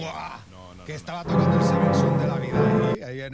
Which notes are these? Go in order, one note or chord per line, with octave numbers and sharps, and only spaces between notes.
G2 C#3 E3 F3 G3 G#3
B2 D3 F3 G#3 A3